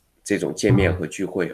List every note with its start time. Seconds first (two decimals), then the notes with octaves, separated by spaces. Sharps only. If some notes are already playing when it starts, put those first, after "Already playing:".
0.69 B2
0.74 G3
0.80 F#2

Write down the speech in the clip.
这种见面和聚会。